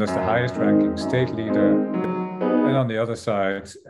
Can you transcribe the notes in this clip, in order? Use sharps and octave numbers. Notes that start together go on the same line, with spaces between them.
F#2
D#3 G#3 C4 D#4
F#2
D#3 G#3 C4 D#4
F#3
B3 D#4 G#4 B4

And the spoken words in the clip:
was the highest ranking state leader. And on the other side,